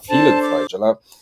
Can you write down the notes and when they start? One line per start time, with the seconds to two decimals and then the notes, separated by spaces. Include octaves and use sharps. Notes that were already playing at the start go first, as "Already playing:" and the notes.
0.08 D4 A4 C5 A5
0.43 D6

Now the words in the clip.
filha do Freud, ela,